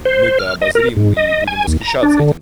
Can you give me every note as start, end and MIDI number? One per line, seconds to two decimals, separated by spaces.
0.05 0.38 72
0.39 0.55 89
0.62 0.71 75
0.75 0.89 70
0.97 1.13 44
1.17 1.44 75
1.48 1.66 80
1.67 1.77 39
1.81 1.95 82
2.03 2.19 62
2.19 2.32 50